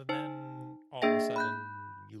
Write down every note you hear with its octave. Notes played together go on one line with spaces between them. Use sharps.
D#4 C5 A5
A#3 D4 G#4 E5 G5 A#6
B5 F#6 G6